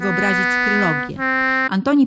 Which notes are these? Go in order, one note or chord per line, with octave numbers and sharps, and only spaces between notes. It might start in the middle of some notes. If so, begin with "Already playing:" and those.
Already playing: B3
C4